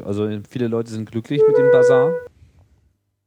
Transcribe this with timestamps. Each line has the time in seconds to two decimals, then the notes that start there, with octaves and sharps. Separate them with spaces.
1.37 A4
1.53 B4